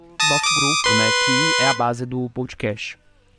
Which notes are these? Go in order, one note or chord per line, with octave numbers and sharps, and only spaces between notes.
A5 D#6 A#6
D6 D#6
B4 C6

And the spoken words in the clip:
nosso grupo, né? Que é a base do podcast.